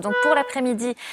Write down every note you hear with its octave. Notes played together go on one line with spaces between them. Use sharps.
B4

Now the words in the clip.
Donc pour l'après-midi,